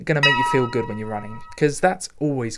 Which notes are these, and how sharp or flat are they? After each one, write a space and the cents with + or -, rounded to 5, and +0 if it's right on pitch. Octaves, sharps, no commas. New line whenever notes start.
B5 -45 E6 -40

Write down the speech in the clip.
gonna make you feel good when you're running, because that's always